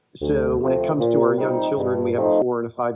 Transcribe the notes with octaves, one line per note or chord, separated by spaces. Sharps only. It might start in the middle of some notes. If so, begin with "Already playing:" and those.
D2
C3 F3 A3 C4
A#2
G3 C4 D#4
G2
F3 A3 C4 D#4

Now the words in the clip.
So when it comes to our young children, we have a four and a five